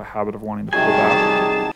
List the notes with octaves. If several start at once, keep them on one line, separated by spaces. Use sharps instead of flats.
C3 D#3 F#3 G3 G4 G#4 G#5 A5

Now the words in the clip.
a habit of wanting to pull back.